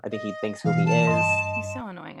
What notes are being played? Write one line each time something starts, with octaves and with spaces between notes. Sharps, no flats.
D#5
B2 E3 F5
A5
G2 D#5 C6